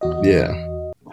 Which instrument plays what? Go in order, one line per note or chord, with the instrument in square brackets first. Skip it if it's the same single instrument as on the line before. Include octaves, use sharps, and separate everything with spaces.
[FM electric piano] E2 F#4 D#5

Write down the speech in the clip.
Yeah,